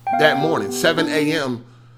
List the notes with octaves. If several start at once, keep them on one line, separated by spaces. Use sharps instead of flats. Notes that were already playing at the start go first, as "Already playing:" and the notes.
G5
B3 F5
G4
B3
D4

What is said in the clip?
that morning, seven a.m.